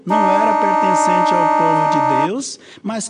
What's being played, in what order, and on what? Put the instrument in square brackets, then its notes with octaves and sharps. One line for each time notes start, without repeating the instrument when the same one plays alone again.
[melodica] D4 D#4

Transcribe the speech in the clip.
não era pertencente ao povo de Deus, mas